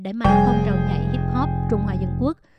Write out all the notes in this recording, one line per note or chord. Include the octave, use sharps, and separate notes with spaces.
F1 G3 G#4 G5